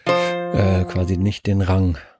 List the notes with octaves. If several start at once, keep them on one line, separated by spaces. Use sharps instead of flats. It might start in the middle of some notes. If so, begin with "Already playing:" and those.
F3 C5